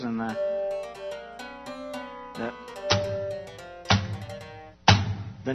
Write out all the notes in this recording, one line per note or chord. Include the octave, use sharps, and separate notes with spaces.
G3 A3
A3
A#3
G3 A3
G#3 A#3
B3 C#4
C4 D4
B3 C#4
A3 B3
A#3
G3 A3
G3
F#3
E3
F3
F3
D#3
D3
D#3
D#3